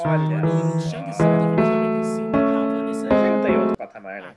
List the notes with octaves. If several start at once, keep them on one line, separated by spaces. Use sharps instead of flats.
D#3
E3
E3 G#3
F#3 A3
A3 C#4
G#3 C4
F#3 A3